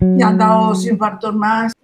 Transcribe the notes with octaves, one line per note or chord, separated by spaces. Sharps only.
F#3